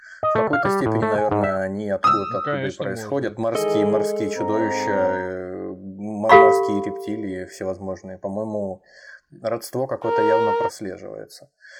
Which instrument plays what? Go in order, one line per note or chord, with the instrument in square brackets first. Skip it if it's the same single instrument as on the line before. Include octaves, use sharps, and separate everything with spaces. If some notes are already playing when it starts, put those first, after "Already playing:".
[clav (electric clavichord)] D#5
A3
F5
G3
A2
A3
G#5
G#2
E5
[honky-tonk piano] D#6 E6
[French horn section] D#3 E3 G#4 [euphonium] G#3 [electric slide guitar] A4 D#5
[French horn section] G#2 [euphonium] C4 [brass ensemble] A#5
[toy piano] G4 A4 F5 B5 C#6
[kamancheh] A#4